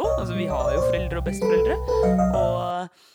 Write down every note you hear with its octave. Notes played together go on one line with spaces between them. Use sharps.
C2 C#5 D#5
A#2
G3
C2 D#5
D5
C2 C#5
A#2 C5 D5
C2
C2
G3
G3 A4 B4
C2
C2
C2 A4 B4
F#3 D#5 F5
C2 D#5 F5
A#2 D5 E5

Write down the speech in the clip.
òg. Altså vi har jo foreldre og besteforeldre. Og